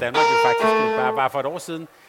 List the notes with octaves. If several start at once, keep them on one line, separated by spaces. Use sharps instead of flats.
A#4
A3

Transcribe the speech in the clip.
Danmark jo faktisk bare, bare for et år siden.